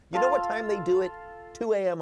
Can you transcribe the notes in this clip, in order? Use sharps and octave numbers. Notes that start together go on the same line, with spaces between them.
F4 A4 F5